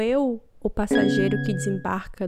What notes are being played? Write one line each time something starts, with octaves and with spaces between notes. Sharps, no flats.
C#3 B3 G#6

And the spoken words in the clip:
eu o passageiro que desembarca